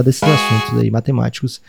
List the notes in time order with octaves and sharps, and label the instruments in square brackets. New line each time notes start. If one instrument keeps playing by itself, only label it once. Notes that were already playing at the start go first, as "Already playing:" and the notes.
[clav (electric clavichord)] G#3 B4 F5 [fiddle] F#4 G#4